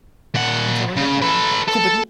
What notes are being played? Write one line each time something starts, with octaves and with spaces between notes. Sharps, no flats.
A#2 F#5
C#3
A4 B4
A4